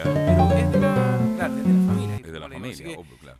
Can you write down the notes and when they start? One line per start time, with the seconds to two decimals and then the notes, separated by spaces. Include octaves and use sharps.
0.04 D3 C#5
0.16 D#5
0.27 F2 E5
0.39 G5
0.50 D3 C#5
0.73 G3 C5
0.81 C#5
0.96 B2 C5
1.19 A3
1.41 C4
1.65 F#3
1.88 G#2